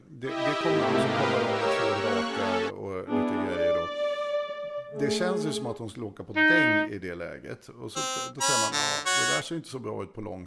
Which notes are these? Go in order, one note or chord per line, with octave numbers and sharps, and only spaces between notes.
E4 G4 D#5 E5
G#2 C3 A3 A#3 E4 G4
G4 A#4 B4 D#5 F5
G4 A#4 C#5 E6
A#3 C#6 F#6
C#4 A4
B3 D4 E4 G#4
D5
A3 G#4
D#4
C4
C#4 B5
D3
F#4 C#5